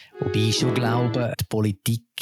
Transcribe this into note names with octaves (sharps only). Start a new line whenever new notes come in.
F#4 G#4
E3 G#3 B3 D4 E4 F#4
D4 E4